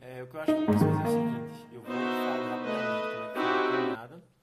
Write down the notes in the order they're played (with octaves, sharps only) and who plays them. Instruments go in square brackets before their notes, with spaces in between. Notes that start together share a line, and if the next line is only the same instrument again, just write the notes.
[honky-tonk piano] D#4
G#2
D#3
A#3
[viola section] B3 D#4 E4 F#4 C5
A3 B4 D#5
C4 C#4 D#4 E4 F#4 G4